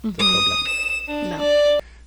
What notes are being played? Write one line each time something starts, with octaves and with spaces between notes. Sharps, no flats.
D#6
E7
D4
D5